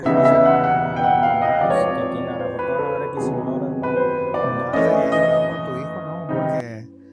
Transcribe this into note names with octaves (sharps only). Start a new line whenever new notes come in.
C#3 E3 G3 B3 D#4 E5
E5
F#5
F#5
G5
F#5
F5
D#5
C3 F3 G#3 D5
C#5
D5
C5
B4
A4
C3 D#3 F#3 B3 G#4
B4
C5
D5
E3 A3 C#4 D#5
D#5
C3 D#3 G3 C4 D#4